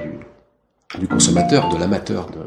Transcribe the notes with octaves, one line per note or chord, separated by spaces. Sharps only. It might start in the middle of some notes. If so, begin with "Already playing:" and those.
Already playing: D5
D3 F3 A#3 D4
F5
A5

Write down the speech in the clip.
du, consommateur, de l'amateur